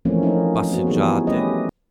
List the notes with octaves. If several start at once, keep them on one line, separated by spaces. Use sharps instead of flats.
E3 F3 A3 A#3 C4 C#4
F3 A#3 C#4 D#4
B3 F#4
E3 G3 B3 D#4 G#4
G3 A3 C#4 G4 B4 D#5